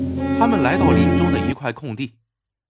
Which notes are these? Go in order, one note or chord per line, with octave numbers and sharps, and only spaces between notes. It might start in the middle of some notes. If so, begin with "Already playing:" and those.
Already playing: F1 F2 C#3 F#3
C#4
F1 F2 D3 F3